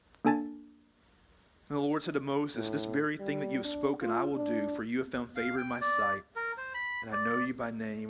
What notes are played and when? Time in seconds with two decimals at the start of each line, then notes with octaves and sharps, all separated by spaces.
0.25 A#3 D4 A4 G#5 A5 A6
2.55 A2
3.20 G3
3.65 D4
4.01 F4
4.35 D4
5.36 F5
5.58 G5
5.81 D5
6.36 A#4
6.57 C5
6.74 B5
7.12 D5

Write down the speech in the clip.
And the Lord said to Moses, This very thing that you have spoken, I will do, for you have found favor in my sight, and I know you by name.